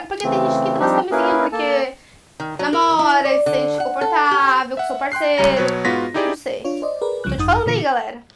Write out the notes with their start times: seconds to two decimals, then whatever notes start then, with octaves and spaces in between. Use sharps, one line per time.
0.24 C#3 E3 A3 C4
0.79 F3 G3 C4 D4 D#4 G4
1.11 A#3 C#4 E4 G#4 A#4 B4
1.52 A#3 A4 A5
2.40 D#3
2.59 F#3
2.73 A#4
2.99 E4
3.25 D5
3.46 D3
3.80 F#5
4.01 A4
4.31 G4
4.77 E5 F#5
5.12 G5 C6 F#6 C7
5.38 C#2 G3 A#5 A#6
5.57 B2 F#3 B4 C#5
5.85 G#2 B3 F4 F#4 A#6 B6
6.14 D#4 E4 G4 G#4 D5
6.65 D4 F4 C#5
6.82 C5 D5 D#5
7.01 G#4 A#4 B4 D5
7.24 C2 C#3 F3 G3 F#6
7.38 G#1 F#2 D#4 D#6
7.66 A#2 D3 E3 F4 C#7